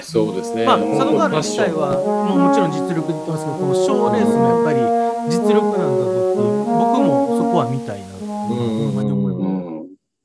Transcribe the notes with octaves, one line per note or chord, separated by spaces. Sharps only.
A#3
G#3
F#3
G#3
C#4
F#3
D#3
D#3
F#3
G#3
A#3
A#3
G#3
F#3
F#3
G#3
A#3
C#4
A#3
G#3